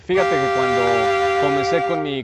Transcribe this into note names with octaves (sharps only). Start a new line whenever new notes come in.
G4 F5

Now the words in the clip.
fíjate que cuando comencé con mi